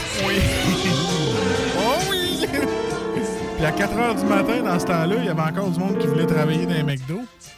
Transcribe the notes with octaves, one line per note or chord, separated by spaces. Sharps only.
C5
C3 C#5
D#3 F#3
C3 C5
A#4
D#3 F#3
A4
C3 A#4
D#3 F#3
C3
D#3 F#3
A2 A4
A#4
F#3
A4
A2 A4
F#3
F4
A2 D#4
F#3 C4
C#4
A2 D#4
F#3
A4
F#4
C3 F4
F3
C3
F3
A3
C3 A#3
F3
C3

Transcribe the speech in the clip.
Oui. oh oui! Puis à 4 heures du matin, dans ce temps-là, il y avait encore du monde qui voulait travailler dans un McDo.